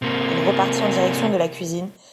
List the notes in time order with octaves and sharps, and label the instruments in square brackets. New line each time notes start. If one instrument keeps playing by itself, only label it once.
[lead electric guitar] C3 A#3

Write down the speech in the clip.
Il repartit en direction de la cuisine,